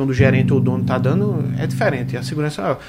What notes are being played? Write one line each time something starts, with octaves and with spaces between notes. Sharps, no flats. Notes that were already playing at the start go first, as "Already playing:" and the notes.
A2 C3 F#3 A#3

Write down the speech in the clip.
onde o gerente ou o dono está dando é diferente. A segurança é